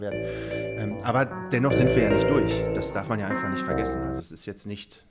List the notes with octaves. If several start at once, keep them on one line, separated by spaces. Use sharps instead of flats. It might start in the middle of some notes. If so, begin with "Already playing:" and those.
A1 D5
A1 D5
G2
F#3
A1 D5
D5
C5
A1 A#4
C3 A4
D#3
F#3 C4
C2